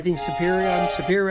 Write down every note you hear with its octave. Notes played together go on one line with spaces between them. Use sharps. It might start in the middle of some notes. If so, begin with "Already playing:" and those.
G#4 F5 G#5 A#5
G4 G#4 D5 D#5 F5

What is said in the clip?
think superior I'm superior